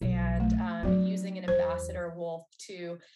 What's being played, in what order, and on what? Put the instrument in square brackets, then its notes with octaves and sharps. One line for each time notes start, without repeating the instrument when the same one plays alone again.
[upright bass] B1
[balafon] A3
[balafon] F#3 F#4 [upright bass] C4 D#4
[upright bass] E2 [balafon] C5